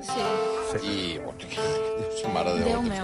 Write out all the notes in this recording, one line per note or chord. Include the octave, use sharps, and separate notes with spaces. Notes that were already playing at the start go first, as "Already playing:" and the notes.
Already playing: G3
C4
A#3
A3
A3
G3